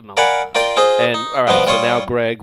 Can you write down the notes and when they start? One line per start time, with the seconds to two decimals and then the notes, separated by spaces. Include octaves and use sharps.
0.17 A#4 D5 F5 F#5 G#5 B5
0.55 F4 A#4 D5 G5 C6
0.77 F4 G#4 C5 D#5
1.14 D#4
1.47 G2 B2 F3 B3 C6 D6
1.67 G3 F4 C#5 C6 D#6